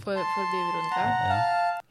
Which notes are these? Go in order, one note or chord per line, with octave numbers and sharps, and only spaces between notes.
A5 C6
F#5 A#5
F5 A5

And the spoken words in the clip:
for, for Bi-Veronica. Ja.